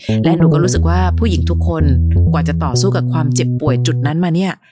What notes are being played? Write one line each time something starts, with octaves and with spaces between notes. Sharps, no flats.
A2
E3
E3
D3
B2
E2
E2
F2
E2
B2
B2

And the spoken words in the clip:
และหนูก็รู้สึกว่าผู้หญิงทุกคนกว่าจะต่อสู้กับความเจ็บป่วยจุดนั้นมาเนี่ย